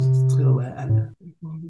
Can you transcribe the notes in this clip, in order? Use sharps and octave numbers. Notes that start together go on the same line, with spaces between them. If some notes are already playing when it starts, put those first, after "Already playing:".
Already playing: C3
A2